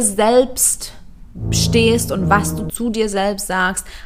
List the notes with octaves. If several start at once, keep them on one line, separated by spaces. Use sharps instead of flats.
A1 E2
E2 D#3